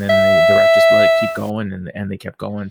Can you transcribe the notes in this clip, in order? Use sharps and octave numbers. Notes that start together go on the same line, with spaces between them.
E5